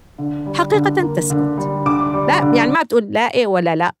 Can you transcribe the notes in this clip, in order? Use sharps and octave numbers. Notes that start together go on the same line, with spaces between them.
D3
G3
D3
A#3
D3
G3
D3 D6
G3
D3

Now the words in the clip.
حقيقة تسكت. لا يعني ما بتقول لا إيه ولا لا.